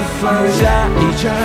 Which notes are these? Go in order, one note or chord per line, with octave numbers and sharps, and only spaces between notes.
G3 F#5 G5 D6
G4 C#5
D3 A3 E4
F#5 G5 A#6
G4
C3 E3 E4 F4 C5 C#6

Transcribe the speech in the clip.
放。下一站